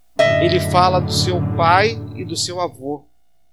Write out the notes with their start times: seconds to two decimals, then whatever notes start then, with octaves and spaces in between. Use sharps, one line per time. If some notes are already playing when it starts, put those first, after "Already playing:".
0.19 F#2 A2 D3 D#5 E5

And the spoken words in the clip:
Ele fala do seu pai e do seu avô.